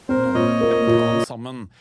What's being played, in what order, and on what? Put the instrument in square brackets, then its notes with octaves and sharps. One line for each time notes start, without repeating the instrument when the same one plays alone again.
[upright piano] C4 [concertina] A#4 C5
[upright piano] A#2 [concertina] C#5 D#5
[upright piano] A#3
A#2